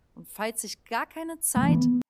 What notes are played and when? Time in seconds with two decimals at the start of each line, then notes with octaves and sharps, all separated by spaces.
1.57 A3
1.63 E3
1.69 B3